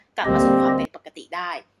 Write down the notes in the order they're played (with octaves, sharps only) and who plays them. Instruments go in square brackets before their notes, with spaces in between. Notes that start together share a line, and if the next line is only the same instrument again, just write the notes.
[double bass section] D2 G3 A#3 [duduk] C4 [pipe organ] G4 D#5